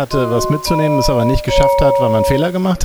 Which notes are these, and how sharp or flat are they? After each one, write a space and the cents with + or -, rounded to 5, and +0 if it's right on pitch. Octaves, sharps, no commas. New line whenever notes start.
F#4 +0 D#5 +0 C6 +0
D5 +40 B5 -30
C#5 +0 A#5 +25